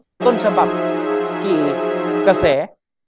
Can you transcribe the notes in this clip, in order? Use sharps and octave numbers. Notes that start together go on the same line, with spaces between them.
F3 F#3 D#4 G#4 E5